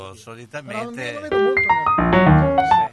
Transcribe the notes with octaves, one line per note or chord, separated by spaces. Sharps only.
G4
C7
A#5
D#6
A#1
F#3
D#2
C#4
F#5
A5